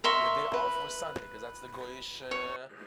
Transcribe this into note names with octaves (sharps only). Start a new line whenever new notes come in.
A#4 E5 C6 C#6
B4
C#5